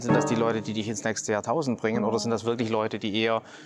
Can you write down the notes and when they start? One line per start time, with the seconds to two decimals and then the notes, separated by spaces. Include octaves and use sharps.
0.09 D3 G3 D#4 A4 C#5
1.95 G#3